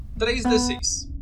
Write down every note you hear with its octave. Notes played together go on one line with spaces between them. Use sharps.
A3
A3
B3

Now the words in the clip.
3d6.